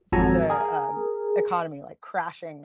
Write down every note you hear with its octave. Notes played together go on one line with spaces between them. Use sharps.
G#1 F2 F#3 A4 G#5 A#5
G#4 A#4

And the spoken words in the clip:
the um, economy like crashing.